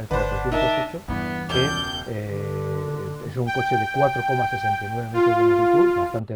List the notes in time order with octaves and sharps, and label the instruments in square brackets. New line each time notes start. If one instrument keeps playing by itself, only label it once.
[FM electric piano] G1 D3 F#5 [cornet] D4 [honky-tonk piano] B4 C5
[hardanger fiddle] D4 [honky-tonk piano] D#4 A#4 [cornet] E5
[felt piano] E2 E4 [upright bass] G2 E3 [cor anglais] B3
[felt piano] E1 C#2 [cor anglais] D5 [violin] G6
[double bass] D3
[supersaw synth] G5
F4